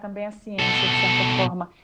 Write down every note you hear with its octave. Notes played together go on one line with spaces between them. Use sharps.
B2 A4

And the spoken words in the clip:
também a ciência, de certa forma.